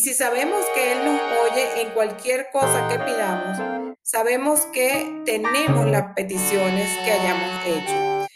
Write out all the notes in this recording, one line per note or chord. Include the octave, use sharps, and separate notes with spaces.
G#4 A#4 C#5 D#5 F#5 G5
A#2 E3 D#4 G4 A4 F#5 G5 C6
D4 E4 C#5 D#5 F5
A#3 C4 A4 F5
E4
D#4
A5 A#5 D6 G6 A#6 B6
C#3 A#3 C4 C#4 D#4
E5
B1 D3 F#4 A4
F#3
D3 G4 G5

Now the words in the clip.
si sabemos que Él nos oye en cualquier cosa que pidamos, sabemos que tenemos las peticiones que hayamos hecho.